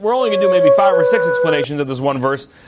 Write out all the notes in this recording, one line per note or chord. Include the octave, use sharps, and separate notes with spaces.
C#5
B4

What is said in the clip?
We're only going to do maybe five or six explanations of this one verse.